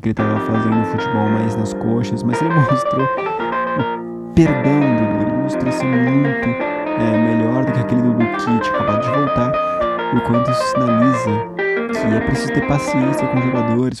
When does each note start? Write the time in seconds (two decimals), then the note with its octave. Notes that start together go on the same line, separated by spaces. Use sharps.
0.19 F2 D#3 G4
0.36 G4
0.54 G4
0.72 A4
0.98 A#4
1.26 G2 F3
2.33 A2 F3 A#4
2.50 C5
2.69 D5
2.85 D5
2.99 C5
3.18 G4
3.26 A4
3.39 A#2 F3 A#4
3.52 C5
3.67 C5
3.79 A#4
4.46 G2 D3 F3 D4
4.64 D4
4.81 D#4
5.53 F2 C3 F3
5.66 D#4
5.80 C4
5.93 A#3
6.07 C4
6.24 A#3
6.42 C4
6.60 A2 F3 D4
6.86 D#4
7.14 D#4
7.67 G2 D#3
8.20 F4
8.34 G4
8.47 A4
8.61 C5
8.74 F2 D3 F3 D5
8.88 D#5
9.00 D#5
9.08 C5
9.14 D5
9.27 D#5
9.54 D#5
9.80 A#2 F3 D5
9.99 A#4
10.16 A#4
10.34 D5
10.48 D#5
10.60 C5
10.75 D5
10.88 A2 F3 D#5
11.02 D5
11.14 C5
11.27 A#4
11.59 G4
11.77 A#3
11.89 A#3
11.95 F2 C3 D#3 A3
12.11 A3
12.21 A#3
12.35 A#3
12.48 A#3
12.62 C4
12.74 C4
12.87 D4
13.02 A#2 F3 D#4
13.19 D4
13.36 C4
13.55 D4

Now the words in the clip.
que ele estava fazendo futebol mais nas coxas, mas ele mostrou o perdão, Dudu. Ele mostrou ser muito é, melhor do que aquele Dudu que tinha acabado de voltar. E o quanto isso sinaliza que é preciso ter paciência com os jogadores,